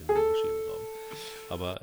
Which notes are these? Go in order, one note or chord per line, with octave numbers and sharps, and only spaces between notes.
G#4
A4